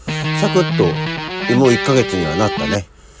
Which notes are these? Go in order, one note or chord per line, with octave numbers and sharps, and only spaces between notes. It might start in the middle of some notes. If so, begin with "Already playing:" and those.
D#3
D#3
E3
D#3
D#3
E3
D#3
F#3
G3
G3
A3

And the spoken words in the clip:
サクッと、もう1ヶ月にはなったね。